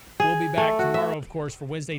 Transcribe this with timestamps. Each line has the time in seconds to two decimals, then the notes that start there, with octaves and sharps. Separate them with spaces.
0.20 G#4
0.57 A3
0.79 F#4
0.94 E5